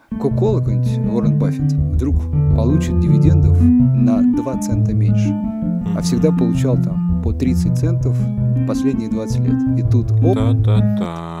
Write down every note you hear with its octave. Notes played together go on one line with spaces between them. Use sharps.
A3
B2
B2
B2
A3
G#3
D3
C4
D3
E2
E2
E2
D3
E2
F3
F3
D3
F2
F2
B3
C3
B3
B3
D4
G#3
A2
A2
G#3
D4
A3
F3
F3
F3
F3
C4
C3
F3
F3
E2
E2
F3
B2
B2
B2
G#3
B2
C4
C4
A3
A3
B2
C4
B2
A2
A2
C4
A2
A2
G#3